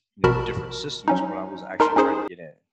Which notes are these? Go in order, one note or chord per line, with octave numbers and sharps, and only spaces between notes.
A1 B2 F#4 A#4 A5 B5
F#3 C#4 D#4
D#4 A#4 A5 C6
C#4 D#4 G#4 C5 C6